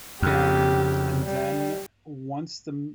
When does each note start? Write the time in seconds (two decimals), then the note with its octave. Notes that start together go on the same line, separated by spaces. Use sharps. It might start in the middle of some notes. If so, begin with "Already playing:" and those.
0.22 F2 C#3 G4
1.25 G3